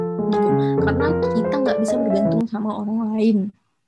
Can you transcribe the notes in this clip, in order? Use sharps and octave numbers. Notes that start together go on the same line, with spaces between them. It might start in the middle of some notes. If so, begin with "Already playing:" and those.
Already playing: F3 A4
G#3
G#4
C#3
F2 A4
A#4
F3
B4
G#3
C5
A3 D5
D#5
C#4
E5
E3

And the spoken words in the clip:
Gitu. Hmm. karena kita nggak bisa bergantung sama orang lain.